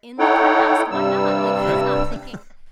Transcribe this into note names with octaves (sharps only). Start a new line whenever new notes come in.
D#4 E4 A4 C#5 F#5 G5
G2 C3 G3 E6